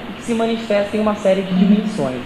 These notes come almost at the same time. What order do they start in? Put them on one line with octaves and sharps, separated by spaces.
F#3 A3 G#3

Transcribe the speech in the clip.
que se manifesta em uma série de dimensões.